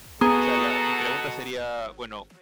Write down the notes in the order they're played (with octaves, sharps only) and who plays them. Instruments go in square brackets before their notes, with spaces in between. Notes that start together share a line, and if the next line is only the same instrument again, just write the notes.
[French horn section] B2 F#4 A4 [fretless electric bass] B3 [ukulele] G#4 [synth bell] A#5 D#6